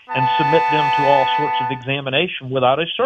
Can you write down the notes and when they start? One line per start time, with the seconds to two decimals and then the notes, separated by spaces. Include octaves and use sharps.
0.10 B3 A5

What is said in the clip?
and submit them to all sorts of examination without a search.